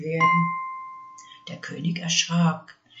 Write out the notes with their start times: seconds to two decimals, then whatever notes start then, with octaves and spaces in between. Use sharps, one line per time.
0.20 C6 C7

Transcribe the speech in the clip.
werden. Der König erschrak,